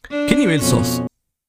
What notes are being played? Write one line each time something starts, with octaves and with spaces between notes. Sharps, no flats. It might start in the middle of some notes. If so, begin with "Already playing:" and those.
D4
F2 B2 C#4